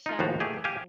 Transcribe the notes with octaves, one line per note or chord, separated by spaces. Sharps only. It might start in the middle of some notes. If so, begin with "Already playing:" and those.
D#4 F4
D#2 A2 F3 F#4 F5
A3 G4 G#4
G4 F5 G#5